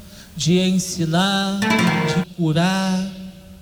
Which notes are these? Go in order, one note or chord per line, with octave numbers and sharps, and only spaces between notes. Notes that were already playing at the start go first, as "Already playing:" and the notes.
A3
E4
F3
D#3